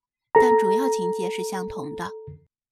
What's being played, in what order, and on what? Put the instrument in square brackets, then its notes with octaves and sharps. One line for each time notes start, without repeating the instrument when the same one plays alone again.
[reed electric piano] A4 A#5